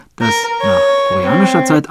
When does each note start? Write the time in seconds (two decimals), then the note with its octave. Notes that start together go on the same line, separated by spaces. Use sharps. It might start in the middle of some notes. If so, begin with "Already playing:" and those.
0.21 A#4
0.61 C#5
1.22 C4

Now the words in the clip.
das nach koreanischer Zeit